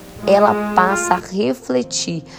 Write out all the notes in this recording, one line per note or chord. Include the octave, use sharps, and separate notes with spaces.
G#3
F4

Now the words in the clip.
ela passa a refletir